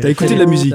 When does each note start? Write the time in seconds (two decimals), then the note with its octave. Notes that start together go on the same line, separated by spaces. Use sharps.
0.21 F3
0.39 F3